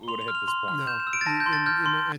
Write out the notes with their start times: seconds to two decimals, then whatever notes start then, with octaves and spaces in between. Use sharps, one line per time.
0.03 G7
0.08 C6 F7
0.21 F7
0.28 F6
0.35 F7
0.47 C6 F7
0.68 F6
0.87 G6 E7
1.00 E7
1.07 E6
1.13 D7
1.21 A6
1.26 A5 A#6
1.40 G6
1.46 C6
1.53 A6
1.66 F6 G6
1.86 C6